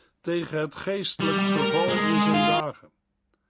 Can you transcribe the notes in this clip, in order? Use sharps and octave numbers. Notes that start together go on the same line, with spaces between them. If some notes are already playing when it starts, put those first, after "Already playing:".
G3
G3
A#4
G#3
F4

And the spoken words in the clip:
tegen het geestelijk verval in zijn dagen.